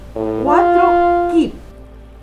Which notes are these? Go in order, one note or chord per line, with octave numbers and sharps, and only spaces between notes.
A2
F4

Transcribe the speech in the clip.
4 Kip